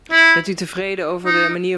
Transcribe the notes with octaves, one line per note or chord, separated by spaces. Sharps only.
E4
D#4